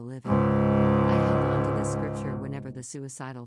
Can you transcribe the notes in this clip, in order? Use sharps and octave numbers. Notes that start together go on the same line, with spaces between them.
C#2 G#2